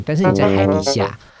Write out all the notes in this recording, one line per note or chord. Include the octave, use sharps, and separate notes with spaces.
G2 F#3
G#3
G3
D3
D#3
C#3
G2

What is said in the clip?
嗯、但是你在海底下，